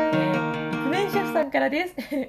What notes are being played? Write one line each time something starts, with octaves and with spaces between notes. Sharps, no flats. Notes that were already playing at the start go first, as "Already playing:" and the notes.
Already playing: A#3 D#4
D#3
A#3
D#3
A#3
D#3
A#3